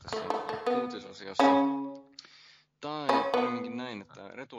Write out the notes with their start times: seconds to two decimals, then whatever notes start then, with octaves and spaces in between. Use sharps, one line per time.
0.13 A3
0.30 A3
0.49 A3
0.66 B3
1.39 C#3 C#4
3.09 C#3 C#4
3.34 B3